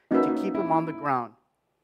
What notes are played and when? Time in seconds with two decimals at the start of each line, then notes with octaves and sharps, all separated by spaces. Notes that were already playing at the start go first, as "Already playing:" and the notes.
0.11 A#3 C#4 D#4 F#4 B4 E5
0.55 E4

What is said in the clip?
to keep him on the ground,